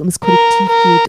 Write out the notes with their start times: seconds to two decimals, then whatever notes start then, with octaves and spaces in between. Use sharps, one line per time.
0.24 A#4
0.69 A#4